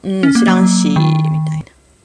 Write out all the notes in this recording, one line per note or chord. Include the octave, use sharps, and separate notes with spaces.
C#4
A#3
F#3
D#3